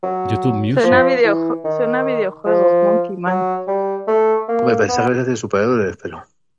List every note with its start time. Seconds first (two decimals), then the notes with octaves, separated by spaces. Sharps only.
0.03 F#3
0.83 F3
1.24 E3
1.65 D#3
2.46 F3
3.27 F#3
3.68 G3
4.08 A3
4.48 A#3
4.89 B3